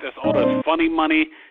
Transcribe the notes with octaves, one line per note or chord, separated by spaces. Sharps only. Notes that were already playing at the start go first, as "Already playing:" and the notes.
A#2 G3 D#4 D#5
D4 D5
C4 C5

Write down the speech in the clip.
There's all this funny money.